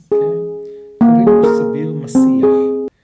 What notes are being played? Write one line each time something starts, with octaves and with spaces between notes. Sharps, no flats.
G#4
A#3
G#4
A#4
C4
G#4